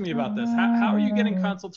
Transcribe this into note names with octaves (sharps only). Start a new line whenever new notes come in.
A#3
G#3
A#3
G#3
G#3
F#3